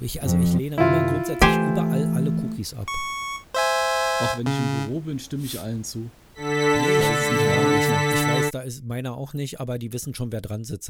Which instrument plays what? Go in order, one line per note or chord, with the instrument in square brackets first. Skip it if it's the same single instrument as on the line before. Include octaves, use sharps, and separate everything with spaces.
[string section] F2
[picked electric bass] F#2 C3 D#3 [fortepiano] E4 F4
[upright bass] E3 [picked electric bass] A3 [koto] G4 C5 G#5
[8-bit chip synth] C#6
C5 E5 G#5
C#3
[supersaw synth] D3 A4 B6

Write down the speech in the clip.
Ich, also ich lehne immer grundsätzlich überall alle Cookies ab. Auch wenn ich im Büro bin, stimme ich allen zu. Nee, Da ich, ist es nicht ja, mein Rechner. Ich, ich weiß, da ist meiner auch nicht, aber die wissen schon, wer dran sitzt